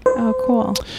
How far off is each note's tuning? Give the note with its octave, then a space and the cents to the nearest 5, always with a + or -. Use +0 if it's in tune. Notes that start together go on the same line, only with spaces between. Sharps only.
C5 -30